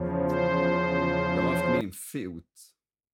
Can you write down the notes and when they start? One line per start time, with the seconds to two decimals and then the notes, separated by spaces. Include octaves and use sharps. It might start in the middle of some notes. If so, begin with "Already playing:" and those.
Already playing: E2 C#3 F3
0.25 C5